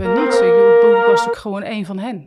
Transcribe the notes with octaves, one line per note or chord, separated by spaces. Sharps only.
A#3
C4
A#3